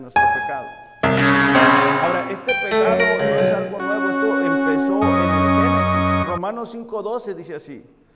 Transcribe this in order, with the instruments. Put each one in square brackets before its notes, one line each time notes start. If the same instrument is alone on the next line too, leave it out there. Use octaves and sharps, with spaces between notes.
[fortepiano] G#5
C2
[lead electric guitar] C#3
[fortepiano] A#1 C4
[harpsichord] G5
A3
F#2
A#4
C#2
B1
[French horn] C#4 [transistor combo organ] F#4
[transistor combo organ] F#2 D#5 C#6